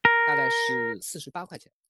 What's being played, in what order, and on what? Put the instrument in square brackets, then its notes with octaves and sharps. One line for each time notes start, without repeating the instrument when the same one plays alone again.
[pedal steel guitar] A#4